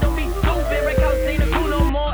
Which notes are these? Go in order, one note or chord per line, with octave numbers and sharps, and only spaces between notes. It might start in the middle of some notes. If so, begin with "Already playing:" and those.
E4
F4
G4
G4
D5
E5
D5
C5
A#4
F4
G4
E4